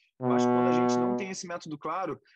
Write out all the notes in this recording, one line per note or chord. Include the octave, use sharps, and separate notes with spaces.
B2